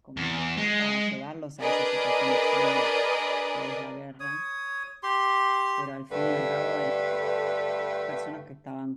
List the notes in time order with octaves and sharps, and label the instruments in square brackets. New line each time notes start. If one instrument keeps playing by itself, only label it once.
[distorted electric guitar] E2
G#3
[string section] D4 G#4 A#4 B4 D5 D#5
[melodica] C#5 D#6
G4 C6
[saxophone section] G2 D3 A3 B4